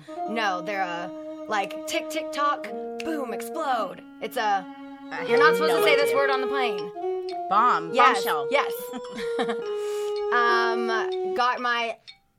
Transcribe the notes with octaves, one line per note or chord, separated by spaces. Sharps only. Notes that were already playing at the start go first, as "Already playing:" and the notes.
D#4
F4
D#4
G#3
A#3
D#4
C#4
B3
C#4
B4
A#4
A#4
G#4
A#4
A#4
G#4
F4
F#4
F#4
F4
G#4
A#4
B4
A#4
G#4
F#4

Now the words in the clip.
Oh. No, they're a like tick tick tock, boom, explode. It's a. I You're not supposed no to say this word on the plane. Bomb. Yes. Bombshell. Yes. um, got my.